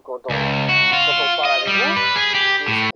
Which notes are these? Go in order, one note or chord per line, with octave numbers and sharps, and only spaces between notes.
C#2
F#4
F4
D#5
G3
B4
G#4
G4
A2